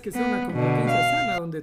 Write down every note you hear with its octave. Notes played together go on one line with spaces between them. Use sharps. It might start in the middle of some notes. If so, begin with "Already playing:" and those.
B3
B2 D3
F5